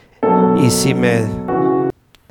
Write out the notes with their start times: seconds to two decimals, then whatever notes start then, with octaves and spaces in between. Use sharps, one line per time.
0.23 B2 F#3 A4
0.86 B2 F#3
1.48 C#3 E3 F#4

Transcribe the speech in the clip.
Y si me